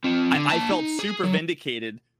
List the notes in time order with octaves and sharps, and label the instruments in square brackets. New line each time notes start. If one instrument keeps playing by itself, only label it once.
[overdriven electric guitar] C4 F4
D3
A#3 A5
D#4
G#4
F#3